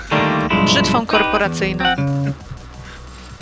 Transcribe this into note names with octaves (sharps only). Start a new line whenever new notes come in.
D3 D#3 G3 A3 A#3 D4
B1 G2 F3 G#3 E4
D#4 G4 B4
E2
C4 F#5
C#3